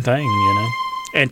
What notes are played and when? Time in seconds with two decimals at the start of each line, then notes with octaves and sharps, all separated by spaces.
0.24 C6